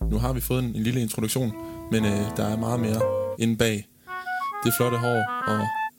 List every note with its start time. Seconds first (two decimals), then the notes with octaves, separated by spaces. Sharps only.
0.01 A1
1.49 E4
1.97 E2 A3
2.69 G2 E3
3.00 A#3 C5
4.09 F#4
4.26 F#5
4.41 C#6
4.53 G#4
4.66 F5
4.80 F4
5.02 F5
5.14 F#5
5.27 B3
5.42 C4
5.59 A5
5.75 A5